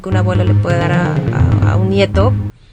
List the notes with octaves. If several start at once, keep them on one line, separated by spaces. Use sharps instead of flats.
G#2
G#2
G#2
C#3
D#3
F3
D#3
C#3
A#2
F2
G#2
G#2
F2
G#2